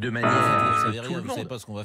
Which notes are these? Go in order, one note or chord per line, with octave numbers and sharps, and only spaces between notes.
A1 D#6 E6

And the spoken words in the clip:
de manière bon, en fait, vous à ce que rien, savez pas ce qu'on va